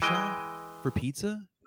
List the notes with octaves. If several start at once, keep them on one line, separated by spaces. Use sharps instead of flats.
E3 G#3 D#5 G5